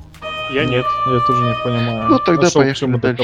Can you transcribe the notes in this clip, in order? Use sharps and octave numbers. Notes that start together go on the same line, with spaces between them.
D#5
D5
D#5
D5